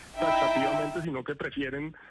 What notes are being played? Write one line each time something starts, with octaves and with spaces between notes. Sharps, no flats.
D#4 E4 E5 G5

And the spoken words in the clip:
taxativamente, sino que prefieren